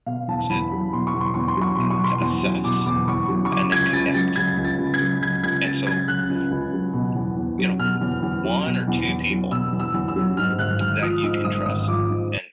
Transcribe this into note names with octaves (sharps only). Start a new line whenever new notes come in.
B2 F5
E2 A5
E2 B5
F#3 B5
B2 C6
C#6
E2
C6
E2 C#6
C6
F#3 C#6
B2 C6
C#6
E2 C6
E2
F#3
B2 D6
E2 D6
E2 C#6
F#3
C#6
C#3 D6
C#2 G#6
C#2 A6
F#3 A6
C#3 G#6
C#2
A6
C#2
G#6
F#3
C#3 G#6
C#2 G#6
C#2 A6
F#3 G#6
C#3 F#6
C#2
C#2
F#3
B2
E2
E2
F#3
B2 F6
E2
E2
F#3
B2
E2
E2
F#3
B2 E6
E2
E6
E2
E6
F#3
G#2 F6
G#1 F#6
G#1 F6
F3 D#6
G#2 E6
G#1 D#6
G#1 D#6
F3 D6
G#2